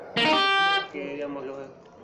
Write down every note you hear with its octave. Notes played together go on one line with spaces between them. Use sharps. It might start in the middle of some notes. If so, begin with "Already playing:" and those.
A#3
D#4
G4